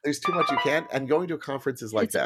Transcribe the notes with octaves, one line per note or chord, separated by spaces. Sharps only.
D6
D#6
D6
F5
B5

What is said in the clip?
There's too much you can. And going to a conference is like it's that.